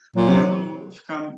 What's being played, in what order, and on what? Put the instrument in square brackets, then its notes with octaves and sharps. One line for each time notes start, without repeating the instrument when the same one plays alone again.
[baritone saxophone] A#2 [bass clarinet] F#3
[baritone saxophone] C3 [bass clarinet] F#3